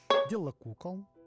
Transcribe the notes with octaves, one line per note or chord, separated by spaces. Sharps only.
C#5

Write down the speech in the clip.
делала кукол,